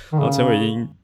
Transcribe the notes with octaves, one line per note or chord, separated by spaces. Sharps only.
D#3
C#3